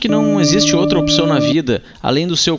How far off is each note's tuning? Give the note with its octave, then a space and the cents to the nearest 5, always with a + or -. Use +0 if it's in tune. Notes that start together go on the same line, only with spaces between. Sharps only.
D#3 +0 D4 +0 D5 +20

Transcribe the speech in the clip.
que não existe outra opção na vida além do seu